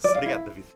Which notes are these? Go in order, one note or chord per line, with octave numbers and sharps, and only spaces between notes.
D5
F5
E4